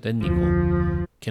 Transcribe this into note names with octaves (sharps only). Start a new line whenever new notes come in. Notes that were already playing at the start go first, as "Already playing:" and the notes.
F1 D2 F3